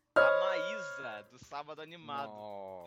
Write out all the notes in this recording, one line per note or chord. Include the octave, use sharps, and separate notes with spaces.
C5 C#5 D#5 B5 F6